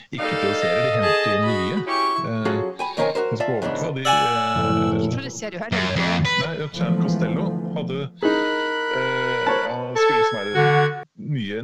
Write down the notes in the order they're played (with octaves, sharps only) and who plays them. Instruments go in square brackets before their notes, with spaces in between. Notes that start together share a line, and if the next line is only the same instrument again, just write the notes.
[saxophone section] G3 A#3 D#4 [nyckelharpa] A4 F5
[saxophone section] D#5
[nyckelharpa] G#4 A5
F#4 B5
[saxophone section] C#4 G4 [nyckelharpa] E4 C#6
[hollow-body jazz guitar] F#3 C#4 F4 F#4 G#4 A4
G5 G#5 B5
F2 D#3 C#4 A#4 C5 G#5
F#4 G4 A#4 C5
F4 D5 E5 A5
G#2 C#3 E3 B3 D4
[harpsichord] D5 F#5 G#5 [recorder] E6
[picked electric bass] F#2 C#3 F3 [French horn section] A2
[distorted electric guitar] F#2
F2
B4
[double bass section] D3 E3 F3 G#3 A3 B3
[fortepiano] D#4 G#4 [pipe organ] A#4 B5 F#6
[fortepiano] C5 C#5 A5
[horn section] A4 [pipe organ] G#6
[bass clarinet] D3 [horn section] F#4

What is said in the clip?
ikke produserer. De henter inn nye. eh, Som skal overta. De, eh, De produserer jo heller ikke. Nei, ja, Chad Costello hadde eh, Han skulle liksom være nye,